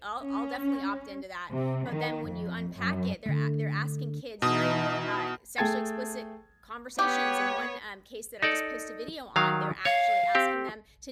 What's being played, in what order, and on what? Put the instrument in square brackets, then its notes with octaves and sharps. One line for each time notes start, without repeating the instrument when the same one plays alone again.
[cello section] C#4
[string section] C3
D#3
F2
F#2
[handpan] D3 A3
[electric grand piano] B2 D#6 [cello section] E3 D#4
[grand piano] A3 G#4 G5 A5 G#6 A6
[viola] B3 C#5 [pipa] G4
[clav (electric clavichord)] D#4 A4 D5
D#3 F#3 F5
[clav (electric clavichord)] C#5 [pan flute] F5
[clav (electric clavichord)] C4 G4